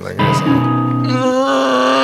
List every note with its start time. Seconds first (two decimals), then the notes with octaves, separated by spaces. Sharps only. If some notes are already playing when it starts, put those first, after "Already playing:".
0.19 F#2 C3 D#3 G#3 D#4 B5
0.46 B2 C#4 D#4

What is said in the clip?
like this,